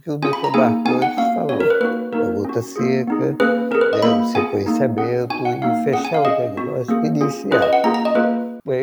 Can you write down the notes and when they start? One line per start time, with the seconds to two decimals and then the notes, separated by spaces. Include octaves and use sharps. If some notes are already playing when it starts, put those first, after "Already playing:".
0.22 C#4 F4 G#4 G#5
0.33 B5
0.44 A#5
0.54 A#3 D#4 G#4 G#5
0.85 B3 D#4 G#4 G#5
1.02 F#5
1.17 A#3 C#4 F#4 F5
1.49 C#4 F#4 C#5
1.60 A#4
1.70 B4
1.80 A#3 D#4 F#4 B4
2.12 A#3 D#4 F#4 A#4
2.45 C#4 F#4
2.76 A#3 F4 G#4
3.07 B3 D#4 G#4
3.40 A#3 C#4 G#4 B4
3.71 C#4 A#4
3.75 G#4
3.81 B4
3.93 D#5
4.02 A#3 F4 G#4 B5
4.35 B3 F4 G#4 G#5
4.66 A#3 D#4 G#4
4.98 C#4 G#4 F#5
5.30 B3 D#4 F#4 G#5
5.45 F#5
5.62 A#3 D#4 F#4 F5
5.93 C#4 F4 G#4 F#5
6.05 G#5
6.14 F5
6.25 C#4 G#4 D#5
6.57 B3 F#4
6.88 A#3 C#4 G#4
7.21 C#4 F4 G#4
7.51 C#4 F4 G#4 B4
7.62 D#5
7.73 F#5
7.84 A#3 C#4 F4 G#4 A#5
7.94 A#5
8.05 D#5
8.15 A#3 F4 G#4 B4